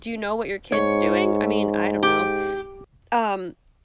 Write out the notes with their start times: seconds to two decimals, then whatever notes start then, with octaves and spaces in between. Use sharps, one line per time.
0.72 G#2 C#5
2.03 G4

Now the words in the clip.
do you know what your kid's doing? I mean, I don't know. Um,